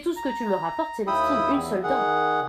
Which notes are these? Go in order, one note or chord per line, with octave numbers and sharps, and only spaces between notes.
A#5
D#2 E4 G5 B5 D#6 E6
E2
D#3 G#4 F#5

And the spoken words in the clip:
tout ce que tu me rapportes, Célestine, une seule dent. La